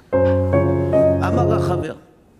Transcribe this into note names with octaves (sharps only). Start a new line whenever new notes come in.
F#2 C5
C#3 F3 C#5
F#2 D#5
C#3 F3